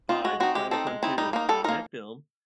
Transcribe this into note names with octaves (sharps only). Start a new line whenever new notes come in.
C4 D#4 F4
G#3 F#4
C4 D#4 F#4
G#3 G4
C4 D#4 A4
G#3
C4 D#4 E4
G3 D#4
A#3 D#4
G3 A4
A#3 D#4 A#4